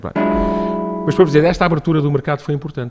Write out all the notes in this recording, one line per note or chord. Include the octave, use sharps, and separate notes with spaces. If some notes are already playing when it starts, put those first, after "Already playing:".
F#3 G#3 D4 E4 F4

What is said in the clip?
Pronto. Mas para dizer, esta abertura do mercado foi importante.